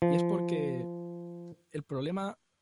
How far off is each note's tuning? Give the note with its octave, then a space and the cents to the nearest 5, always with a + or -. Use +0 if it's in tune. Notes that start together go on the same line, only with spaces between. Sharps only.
F3 -20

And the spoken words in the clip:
Y es porque el problema